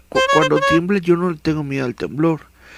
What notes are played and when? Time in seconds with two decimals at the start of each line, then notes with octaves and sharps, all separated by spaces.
0.15 C5
0.28 C#5
0.40 C5
0.55 C5
0.61 C#5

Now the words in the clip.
cuando tiemble yo no tengo miedo al temblor.